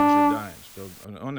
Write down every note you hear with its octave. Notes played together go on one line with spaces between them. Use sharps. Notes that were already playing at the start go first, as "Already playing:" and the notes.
Already playing: D4